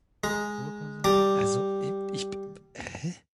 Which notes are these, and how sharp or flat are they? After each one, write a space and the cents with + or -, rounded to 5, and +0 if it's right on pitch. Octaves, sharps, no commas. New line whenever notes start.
G#3 +0 A#5 +15
G3 +0 A#5 +0 D6 +0